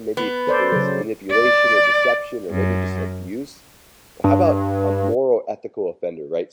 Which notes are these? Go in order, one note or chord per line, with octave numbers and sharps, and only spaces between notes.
B3
A4 C5 D5
C#3 F#3
D5
F#2
G2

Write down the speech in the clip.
Maybe it was manipulation or deception or maybe just abuse. How about a moral ethical offender, right?